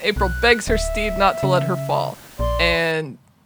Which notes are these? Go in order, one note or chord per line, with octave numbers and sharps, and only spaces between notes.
B1 F#6
D1 E5
C#3
A#1 D5 C6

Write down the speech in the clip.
April begs her steed not to let her fall. And